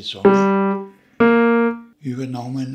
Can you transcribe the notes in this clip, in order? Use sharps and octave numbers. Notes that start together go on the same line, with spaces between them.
G3
A#3